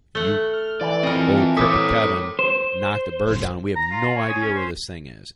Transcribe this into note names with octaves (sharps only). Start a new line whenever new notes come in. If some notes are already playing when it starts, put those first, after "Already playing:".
A3 F#5 G7
F6
E3 D5
C4 F4 A#4 D#5
A#3 C4 A4 C#5 D6 D#6 B6
C5
A#5
F4
C#5
G#5
C#4
C5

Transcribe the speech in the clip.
You, old cripple Kevin, knocked a bird down. We have no idea where this thing is.